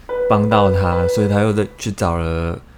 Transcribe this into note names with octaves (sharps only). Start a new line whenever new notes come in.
B4
B4
B4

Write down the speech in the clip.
帮到他，所以他又在去找了